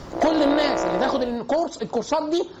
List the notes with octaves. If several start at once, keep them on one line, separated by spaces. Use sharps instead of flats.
B1 E4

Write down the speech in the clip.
كل الناس اللي تاخد الكورس الكورسات دي